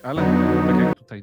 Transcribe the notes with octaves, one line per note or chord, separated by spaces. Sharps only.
F2 D3 F#3 B3 D#4